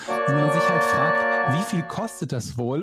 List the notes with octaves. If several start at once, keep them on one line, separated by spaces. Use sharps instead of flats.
A#3 F#4 C#5 D5 A5